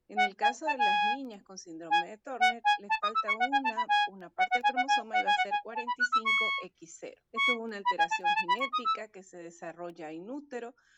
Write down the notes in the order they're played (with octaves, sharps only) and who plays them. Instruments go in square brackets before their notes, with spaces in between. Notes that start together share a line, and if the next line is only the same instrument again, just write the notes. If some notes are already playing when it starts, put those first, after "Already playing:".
[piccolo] F#5
G#5
A5
G#5
G#5
F#5
G#5
A5
D#6
E6
C#6
F#5
G#5
A5
B5
G#5
F#5
F#5
G#5
F#5
G#5
F#5
G#5
F#5
G#5
A5
B5
F#6
E6
C#6
C#6
B5
G#5
A5
G#5
A5
B5
C#6
D#6
E6